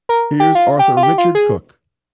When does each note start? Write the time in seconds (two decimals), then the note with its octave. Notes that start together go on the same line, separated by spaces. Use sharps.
0.09 A#4
0.40 G4
0.55 F4
0.79 G4
0.97 F4
1.03 G4
1.18 F4
1.35 G#4